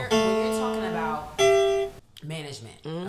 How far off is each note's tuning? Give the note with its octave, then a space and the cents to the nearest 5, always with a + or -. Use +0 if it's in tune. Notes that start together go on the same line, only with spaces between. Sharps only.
A3 +0 F5 +0
G4 +5 E5 +35